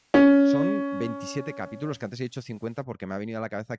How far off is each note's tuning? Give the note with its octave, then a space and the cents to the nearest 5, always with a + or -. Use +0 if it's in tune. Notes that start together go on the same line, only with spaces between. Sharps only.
C#4 +15